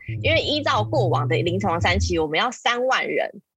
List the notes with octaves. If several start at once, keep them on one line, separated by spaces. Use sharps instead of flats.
A2
G#2
F#2
G#2
A2
B2
A2
G#2
F#2
E2